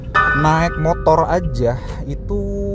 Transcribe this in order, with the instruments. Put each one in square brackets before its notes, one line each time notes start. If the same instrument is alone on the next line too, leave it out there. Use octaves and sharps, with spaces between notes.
[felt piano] D6 D#6 F#6 A6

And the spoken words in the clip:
naik motor aja itu